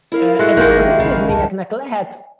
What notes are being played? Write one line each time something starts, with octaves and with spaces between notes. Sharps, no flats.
E4 A#4 F5
G#3 F#4 A4 E5
G#1 D#3 G#3 A#3 G4 A#4 G5
E5
A1 F#2 C#3 E3
C#2 A5